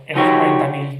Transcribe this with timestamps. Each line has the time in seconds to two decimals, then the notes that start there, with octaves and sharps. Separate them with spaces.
0.15 F3 D#4 F#4 G4 C#5